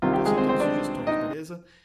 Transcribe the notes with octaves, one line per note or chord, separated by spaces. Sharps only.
C2 C3 D#3 F4
G4
G#3 G#4
C4 C5
C4 C5
D4 D5
D#4 D#5